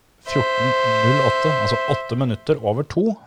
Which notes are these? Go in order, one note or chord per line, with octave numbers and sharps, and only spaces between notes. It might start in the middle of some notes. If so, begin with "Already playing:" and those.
C5 E5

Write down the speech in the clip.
14.08, altså åtte minutter over to.